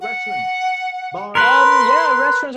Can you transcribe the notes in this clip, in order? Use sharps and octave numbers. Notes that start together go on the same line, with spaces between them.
F#5
A#4 B4 C6